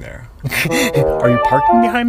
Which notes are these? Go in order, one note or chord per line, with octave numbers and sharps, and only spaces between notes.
E3
D#2
D5
A5
F4